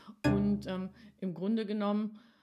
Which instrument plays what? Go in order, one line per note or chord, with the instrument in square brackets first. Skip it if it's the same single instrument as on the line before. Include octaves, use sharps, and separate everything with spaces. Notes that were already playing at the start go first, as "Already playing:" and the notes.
[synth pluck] D#2 C3 D4 G#6 D#7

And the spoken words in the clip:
Und ähm, im Grunde genommen